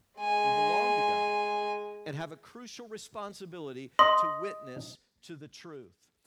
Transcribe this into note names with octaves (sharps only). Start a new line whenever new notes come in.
G#3 G#5
D#5 C6